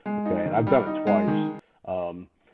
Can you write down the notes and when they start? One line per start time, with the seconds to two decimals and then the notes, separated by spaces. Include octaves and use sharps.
0.06 G#3
0.25 D#4
0.46 D#3
0.67 G3
0.87 D#4
1.07 G#3
1.28 D#3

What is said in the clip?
Okay, and I've done it twice. Um,